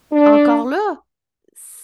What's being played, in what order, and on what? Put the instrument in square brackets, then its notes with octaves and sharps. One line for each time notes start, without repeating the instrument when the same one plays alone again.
[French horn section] D4